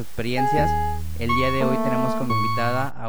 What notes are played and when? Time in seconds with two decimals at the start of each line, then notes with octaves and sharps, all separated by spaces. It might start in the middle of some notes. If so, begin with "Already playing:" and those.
0.37 G#4
0.58 D#2
1.29 C#6
1.61 A3 A#3
2.30 A2 C#6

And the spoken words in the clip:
Experiencias. El día de hoy tenemos como invitada a